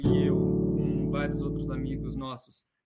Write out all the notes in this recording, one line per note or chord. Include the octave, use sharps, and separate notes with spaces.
A1 A2 D3 F#3